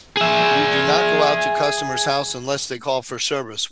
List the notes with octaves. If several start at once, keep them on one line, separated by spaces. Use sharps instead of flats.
G#4 E5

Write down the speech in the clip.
we do not go out to customers' house unless they call for service.